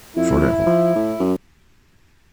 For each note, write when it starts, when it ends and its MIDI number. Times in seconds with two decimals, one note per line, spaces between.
0.16 0.47 41
0.16 1.22 64
0.66 0.94 53
0.96 1.14 45
1.20 1.34 42